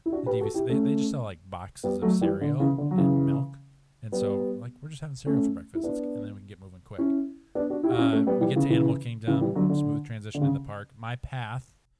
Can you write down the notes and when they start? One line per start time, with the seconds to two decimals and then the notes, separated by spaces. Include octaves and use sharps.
0.06 E4
0.12 D4 F#4
0.26 G4 B4
0.40 F#4 A4
0.54 E4 G4
0.69 A3 C#4
1.83 G3 B3
2.02 F#3 A3
2.21 E3 G3
2.41 D3
2.60 C#3 E3
2.78 D3
2.91 F#3
2.98 C#3 E3
4.12 G3 B3
5.26 A3 C#4
5.75 E4
5.84 B3 D4
6.98 C#4 E4
7.55 B3 D4
7.70 D4 F#4
7.83 E4 G4
7.91 F#4
7.98 C#4 E4
8.12 A3 C#4
8.27 G3 B3
8.41 E3 G3
8.56 C#3 E3
8.70 C#3 E3
9.27 C#3 E3
9.41 E3 G3
9.55 D3 F#3
9.70 D3
10.35 D3
10.41 C#3